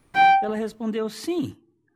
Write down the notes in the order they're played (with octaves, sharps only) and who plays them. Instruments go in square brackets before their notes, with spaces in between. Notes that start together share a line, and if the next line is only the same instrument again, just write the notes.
[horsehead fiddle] G5